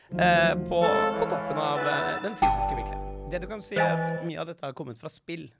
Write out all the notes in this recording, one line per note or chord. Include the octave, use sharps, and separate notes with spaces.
D2 D#3 F3 F#3
G#3 C4 A4 C#5 F5
E3
C#2 D#4 B4 F#5 E6 A6
G1 G5 A5 D6
E3 C5 D#5 G#5